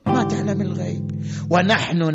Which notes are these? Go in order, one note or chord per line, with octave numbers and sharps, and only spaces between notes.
G#2 D3 E3 G4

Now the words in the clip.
ما تعلم الغيب؟ ونحن